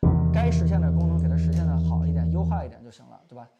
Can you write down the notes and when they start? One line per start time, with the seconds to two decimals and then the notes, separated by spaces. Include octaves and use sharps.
0.02 E2 C3 D#3